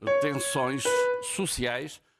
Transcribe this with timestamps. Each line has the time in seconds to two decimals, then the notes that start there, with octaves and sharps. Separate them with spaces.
0.07 C#5
0.85 B4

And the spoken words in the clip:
tensões sociais,